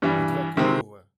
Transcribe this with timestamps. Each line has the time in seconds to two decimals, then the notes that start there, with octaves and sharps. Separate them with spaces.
0.02 G2 E3 G3
0.57 C3 D#3 G#3 C4